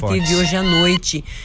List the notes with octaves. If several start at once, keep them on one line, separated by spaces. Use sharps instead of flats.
F5 A#5
C6 F#6